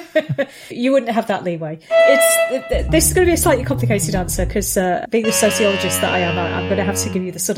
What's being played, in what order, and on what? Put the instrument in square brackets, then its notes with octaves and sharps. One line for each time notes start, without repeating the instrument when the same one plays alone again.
[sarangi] E5
[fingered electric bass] B1
D#3
D2
E2
D#2
C#3
B2
B2
E3
D#3
F1
A1
[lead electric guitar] F#2 C#5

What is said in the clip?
you wouldn't have that leeway. It's th- th- this is going to be a slightly complicated answer because uh, being the sociologist that I am, I, I'm going to have to give you the sort